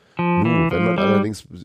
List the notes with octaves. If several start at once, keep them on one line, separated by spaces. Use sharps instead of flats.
F3
E3
F3
G3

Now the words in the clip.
nu, wenn man allerdings